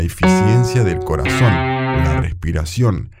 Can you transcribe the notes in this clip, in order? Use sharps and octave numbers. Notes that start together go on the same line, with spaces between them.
F#3
C3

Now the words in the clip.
eficiencia del corazón, la respiración,